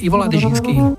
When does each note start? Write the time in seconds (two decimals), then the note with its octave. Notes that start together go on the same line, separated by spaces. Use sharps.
0.14 A#3
0.23 A3
0.32 G#3
0.41 A3
0.50 A#3
0.63 B3
0.74 C#4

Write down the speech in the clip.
Ivo Ladežinský.